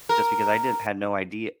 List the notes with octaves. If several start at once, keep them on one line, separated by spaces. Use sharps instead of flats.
A#4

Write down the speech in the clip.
Just because I didn't had no idea.